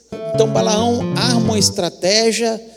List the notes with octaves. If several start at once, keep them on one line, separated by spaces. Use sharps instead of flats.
A3
C#3 A3
F#3
G2
F3
C#3
C3 F3
G2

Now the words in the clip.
então Balaão arma uma estratégia